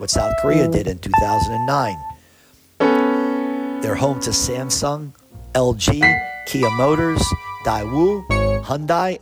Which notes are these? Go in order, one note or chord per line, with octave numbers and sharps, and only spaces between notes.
E5
E3
A5
B3 C#4 A4
F#5 B6 C7
B5 D6
G#1 C#5 C#7